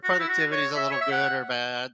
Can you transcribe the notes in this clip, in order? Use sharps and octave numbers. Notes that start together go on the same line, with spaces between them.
F#4
E4
F#4
C#5
E5
C#5
E5
F#5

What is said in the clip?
Productivity is a little good or bad.